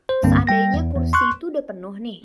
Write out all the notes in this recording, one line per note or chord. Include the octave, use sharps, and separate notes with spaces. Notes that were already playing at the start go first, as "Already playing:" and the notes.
C5
C2 G2 D3 A#3 C4
G3 G5 A#6
E2
E2
C6 C#6 F#6